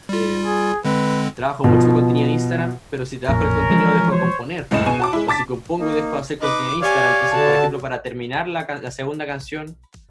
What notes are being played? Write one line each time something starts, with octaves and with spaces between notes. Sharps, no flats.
G3 F4
G#4
D3 G#3 C4 B4
B2 F3
A1 F2 A#2 C#4 A#4
E3 F3 G#3
C5 C#5
F#1 C#2 A2 D#5 E7
B2 G#5
F#4 A5 D6
G#3 E4
A5 D6 A6 B6
A#3 D#4
D#4 B4 D#5 D6
G4 C#5 D5 F5 G#5
D3 F#4 A5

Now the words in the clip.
Eh, trabajo mucho el contenido en Instagram, pero si trabajo el contenido dejo de componer. O si compongo dejo de hacer contenido en Instagram. Entonces, por ejemplo, para terminar la, segunda canción,